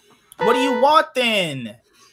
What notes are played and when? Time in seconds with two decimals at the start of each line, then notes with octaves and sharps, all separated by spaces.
0.41 B4 A5 A#5